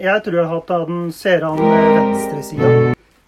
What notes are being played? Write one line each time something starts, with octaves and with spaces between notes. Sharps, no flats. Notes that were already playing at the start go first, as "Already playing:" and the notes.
G3 G#3 C4 G4 A#4
B2 D3 G#3 A4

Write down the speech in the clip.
Jeg tror at han ser an eh, venstresida.